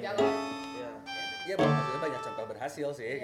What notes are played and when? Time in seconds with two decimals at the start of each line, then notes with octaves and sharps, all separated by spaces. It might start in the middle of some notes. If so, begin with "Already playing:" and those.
0.18 C#4 G#4 A4 E5 D#6
1.06 G5
1.59 D#2 D3 G4 A4 C#5 C6
2.14 A4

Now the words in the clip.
jalan Iya. ya dari Iya, Mbak, maksudnya banyak contoh berhasil sih Iya.